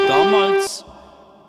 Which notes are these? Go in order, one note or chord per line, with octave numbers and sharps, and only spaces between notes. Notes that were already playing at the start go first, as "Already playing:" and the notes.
Already playing: G4